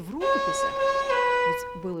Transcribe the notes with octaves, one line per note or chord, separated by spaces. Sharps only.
C#5
C#5
B4